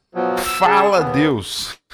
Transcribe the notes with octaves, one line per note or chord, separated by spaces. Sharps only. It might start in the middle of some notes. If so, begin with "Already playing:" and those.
B2 F3 F#3
E6
C#3 G#3 G#4 A5
D#2 B3